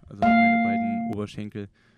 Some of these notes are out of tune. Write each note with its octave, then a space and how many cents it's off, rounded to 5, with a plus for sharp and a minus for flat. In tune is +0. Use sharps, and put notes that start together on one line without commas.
A#3 -35 F5 +0